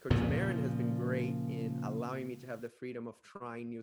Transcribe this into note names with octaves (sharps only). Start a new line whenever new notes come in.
A#2 C#3 F3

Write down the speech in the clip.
Coach Marin has been great in allowing me to have the freedom of trying new